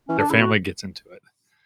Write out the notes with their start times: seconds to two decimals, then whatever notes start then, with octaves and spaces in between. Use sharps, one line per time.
0.08 E3 C#4
0.19 D3 D4
0.30 C#3 E4
0.40 B2 F#4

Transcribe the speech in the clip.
their family gets into it.